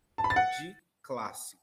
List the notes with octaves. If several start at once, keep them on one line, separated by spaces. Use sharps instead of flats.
A5
B5
A6
F#5